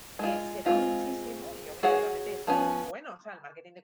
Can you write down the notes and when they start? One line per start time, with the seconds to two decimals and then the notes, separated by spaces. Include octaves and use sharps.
0.19 G#3 F4
0.66 G#3 C4 F4
1.83 F#4 G#4 C#5 F#5
2.47 F3 B3 C#4